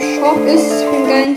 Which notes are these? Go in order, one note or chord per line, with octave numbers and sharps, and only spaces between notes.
D4 A4 C5
D5
A3 D4 A4 C5
D5
D4 A4 E5
C6
C4 E4 A4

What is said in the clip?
Shop ist für einen geilen